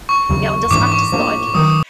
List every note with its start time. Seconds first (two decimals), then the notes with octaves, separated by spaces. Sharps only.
0.09 C#6
0.29 D#2 C#3 F#3
0.71 G#2 E3 A3 D4 D6
0.92 C#6
1.12 A2 F3 A#3 D4
1.54 D#3 F#3 D#6